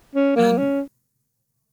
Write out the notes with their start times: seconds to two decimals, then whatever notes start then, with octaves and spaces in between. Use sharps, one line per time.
0.15 C#4
0.36 A#3
0.58 C#4